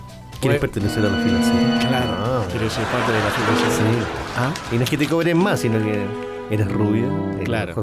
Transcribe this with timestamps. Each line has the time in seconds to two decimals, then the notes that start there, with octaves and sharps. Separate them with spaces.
0.79 A#2 D#3 B3 F#6
3.47 B3 E4 G#4 A#4
5.38 B3 G#4
6.65 G2 E4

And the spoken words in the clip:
¿Quieres Pues- pertenecer a la fila cero? Claro. Ah, Quieres ser parte de la fila cero. sí. Ah, Y no es que te cobren más, sino que eres rubia. de Claro.